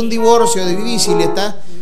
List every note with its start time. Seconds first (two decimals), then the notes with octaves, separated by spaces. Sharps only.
0.18 A#4
0.62 D#2 F#3
1.05 A3 E4 F4 G#4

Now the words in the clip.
un divorcio difícil. Está,